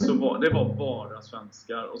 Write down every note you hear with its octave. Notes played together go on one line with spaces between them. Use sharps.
G3 G#3 B3 C#4
G#2 C3 G#3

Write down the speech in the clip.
så var det var bara svenskar. Och